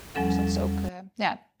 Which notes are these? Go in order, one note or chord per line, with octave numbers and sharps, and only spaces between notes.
E2 F3 G3 C#4 A4 F#5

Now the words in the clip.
Dus dat is ook eh, ja,